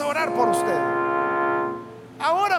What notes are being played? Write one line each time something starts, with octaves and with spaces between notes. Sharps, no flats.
C#2 F4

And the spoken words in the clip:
a orar por usted. Ahora